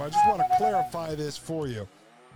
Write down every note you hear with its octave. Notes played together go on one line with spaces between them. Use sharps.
G#5
F#5
F#5
F#5
F#5